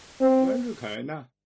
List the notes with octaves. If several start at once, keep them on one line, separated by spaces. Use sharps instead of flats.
C4